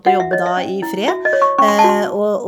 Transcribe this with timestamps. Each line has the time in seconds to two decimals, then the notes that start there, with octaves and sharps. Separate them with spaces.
0.06 F#4 F#5
0.20 E5
0.31 C#5 D#5
0.46 E5
0.57 C#4
0.82 E4
1.08 F#4 E5
1.25 D#5
1.33 C#5
1.42 C#6
1.58 C#4 C#6
1.68 C6
1.79 A5
1.84 F#4 C6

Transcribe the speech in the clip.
til å jobbe da i fred. Eh, og,